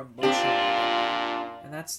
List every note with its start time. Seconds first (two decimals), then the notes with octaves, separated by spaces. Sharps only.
0.23 A#2 C4 D4 F4 G4